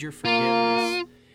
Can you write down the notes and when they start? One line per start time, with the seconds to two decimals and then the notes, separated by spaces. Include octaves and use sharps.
0.25 A#3 F4